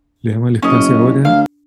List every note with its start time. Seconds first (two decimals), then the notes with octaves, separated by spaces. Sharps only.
0.62 F#1 C#4 D#5
1.25 D2 F5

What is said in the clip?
Le damos el espacio ahora